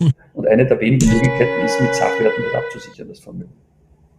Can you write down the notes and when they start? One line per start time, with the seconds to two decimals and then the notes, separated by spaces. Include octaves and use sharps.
1.07 C#4 A#4 B4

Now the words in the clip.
Hm. Und eine der wenigen Möglichkeiten ist, mit Sachwerten das abzusichern, das Vermögen.